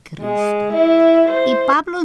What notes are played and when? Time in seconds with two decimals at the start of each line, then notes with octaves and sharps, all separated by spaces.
0.22 G#3
0.74 E4
1.30 C5